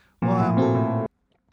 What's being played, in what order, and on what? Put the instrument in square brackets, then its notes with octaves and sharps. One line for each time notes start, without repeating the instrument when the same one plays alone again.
[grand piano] A#2 [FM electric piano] F3
[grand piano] A2
[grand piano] A#2 [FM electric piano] C4 F#4 A4
[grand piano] A2